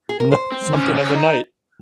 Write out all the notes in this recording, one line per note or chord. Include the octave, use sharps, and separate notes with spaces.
G#4
A#4
C5
C4
C#4
C#4
D#4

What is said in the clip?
in the something of the night.